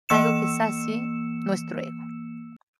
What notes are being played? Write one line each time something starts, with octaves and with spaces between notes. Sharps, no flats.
E3 A#3 E6 C#7 E7